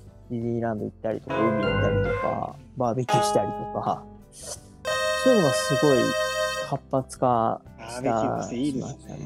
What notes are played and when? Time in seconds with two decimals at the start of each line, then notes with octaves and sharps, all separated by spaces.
1.29 C#3 E4 B4 C5
1.63 G#1 G2 B4 F6
2.05 C5 F5
3.09 G#3 G#4
4.85 C5 D#5